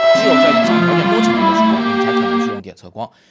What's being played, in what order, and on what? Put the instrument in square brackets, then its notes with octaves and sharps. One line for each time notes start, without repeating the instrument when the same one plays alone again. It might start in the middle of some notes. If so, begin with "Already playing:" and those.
Already playing: [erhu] E5
[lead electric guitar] C4
D4
C4
A#3
[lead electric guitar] A3 [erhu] F4
[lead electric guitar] F3
E3
G3
A3
A#3
[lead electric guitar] G3 [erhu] E4
[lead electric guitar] A3
[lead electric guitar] A#3 [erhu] G4